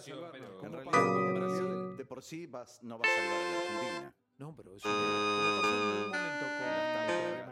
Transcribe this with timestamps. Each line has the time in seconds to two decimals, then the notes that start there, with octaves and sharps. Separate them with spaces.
0.93 A#2 C#3 F#3 B3 D6 D#6 B6
3.04 F4 A4 C5 A5 C6
4.85 G#2 D#6
5.63 G#2
6.13 D4
6.63 D#4
7.08 F3